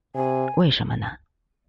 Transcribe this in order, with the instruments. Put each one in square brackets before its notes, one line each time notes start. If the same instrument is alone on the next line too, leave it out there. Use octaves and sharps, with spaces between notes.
[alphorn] C3 [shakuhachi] G#5